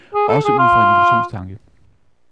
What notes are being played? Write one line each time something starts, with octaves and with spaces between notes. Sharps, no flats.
G#4
A4
G#4
F4